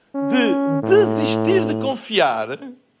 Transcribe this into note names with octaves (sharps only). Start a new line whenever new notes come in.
C#4
A2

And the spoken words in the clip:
de desistir de confiar,